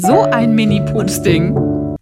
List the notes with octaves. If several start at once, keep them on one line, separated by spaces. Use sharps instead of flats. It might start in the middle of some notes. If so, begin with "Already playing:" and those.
F#5
D3 C#5 E5
D3
D2
D3
D2
D3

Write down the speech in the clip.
So ein Mini-Pups-Ding.